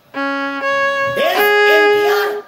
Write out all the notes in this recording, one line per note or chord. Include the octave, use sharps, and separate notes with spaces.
C#4
C#5
G#4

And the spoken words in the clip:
es enviar